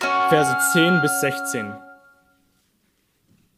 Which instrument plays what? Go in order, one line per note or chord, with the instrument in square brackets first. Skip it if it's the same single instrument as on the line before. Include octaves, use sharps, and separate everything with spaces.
[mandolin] C#4 F#4 [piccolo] F6